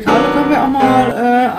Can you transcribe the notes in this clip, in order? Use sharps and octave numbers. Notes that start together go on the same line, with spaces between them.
D#3 F#3 B3 D4
B2 G#3 B3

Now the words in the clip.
Carlo können wir auch mal äh,